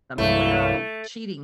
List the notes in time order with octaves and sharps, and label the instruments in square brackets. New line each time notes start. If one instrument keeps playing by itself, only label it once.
[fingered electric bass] C2 G2 [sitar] A3 [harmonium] A#3 C#5 [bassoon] E4